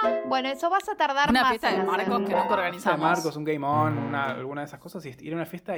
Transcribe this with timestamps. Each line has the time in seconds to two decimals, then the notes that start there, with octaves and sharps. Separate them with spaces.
0.02 F4 G#4 C5 E5
1.70 G3 A3 F#4
2.06 G3 G#3
2.32 B4 C5 F5 A5 A#5
2.49 A#5 D#6 E6
3.01 D#4 F#5 A#5
3.73 A#2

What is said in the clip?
bueno, eso vas a tardar Una más fiesta en de Marcos hacerlo. que nunca Una fiesta de organizamos. Marcos, un Game On, una, alguna de esas cosas, y ir a una fiesta.